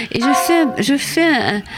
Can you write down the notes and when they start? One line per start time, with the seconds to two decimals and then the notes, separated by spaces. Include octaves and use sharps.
0.21 F4 F#4 C5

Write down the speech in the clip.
Et je fais, je fais,